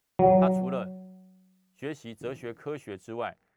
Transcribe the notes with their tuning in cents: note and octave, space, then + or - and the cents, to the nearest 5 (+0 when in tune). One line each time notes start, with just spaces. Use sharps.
F#3 +10